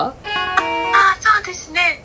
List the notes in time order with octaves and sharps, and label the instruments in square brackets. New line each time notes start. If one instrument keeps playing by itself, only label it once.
[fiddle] G#4
[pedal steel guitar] F#4
F#4
[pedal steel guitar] E4 [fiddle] A#4
[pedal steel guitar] F#4